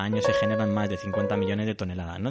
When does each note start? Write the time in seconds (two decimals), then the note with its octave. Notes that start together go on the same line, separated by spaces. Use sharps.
0.13 B4
0.24 C#5
1.13 C#5
1.20 B4
1.33 A#4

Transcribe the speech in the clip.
año se generan más de 50 millones de toneladas ¿no?